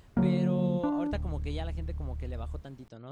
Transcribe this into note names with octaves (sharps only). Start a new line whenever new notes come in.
D3 F3 F#3 A#3
D4
D1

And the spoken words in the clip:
pero ahorita como que ya la gente como que le bajó tantito, ¿no?